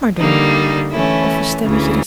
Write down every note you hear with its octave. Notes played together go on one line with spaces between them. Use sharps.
D3 G3 A#3 D#4
E3 A3 C#4 E4
D2 C#3 E3